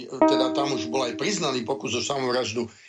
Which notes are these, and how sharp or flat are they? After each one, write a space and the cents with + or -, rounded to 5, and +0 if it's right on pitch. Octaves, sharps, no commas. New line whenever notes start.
D#4 +25 G4 -25